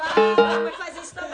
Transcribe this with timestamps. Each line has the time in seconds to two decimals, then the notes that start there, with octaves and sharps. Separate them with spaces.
0.17 G#3 A4
0.38 G#3 A#4